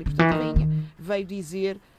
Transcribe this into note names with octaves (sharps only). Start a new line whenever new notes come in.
D3
E3
D#3
D#3